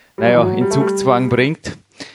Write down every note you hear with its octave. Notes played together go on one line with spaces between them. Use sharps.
G3
F#3
E3
F#3
G3
A3
G3